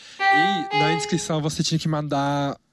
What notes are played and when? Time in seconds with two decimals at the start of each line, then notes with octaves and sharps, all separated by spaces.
0.20 G4
0.71 G#4